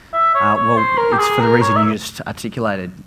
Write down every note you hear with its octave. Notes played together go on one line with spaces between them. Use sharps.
E5
C#5
C#5
C5
A#4
G4
G#4
A#4
C#5
E5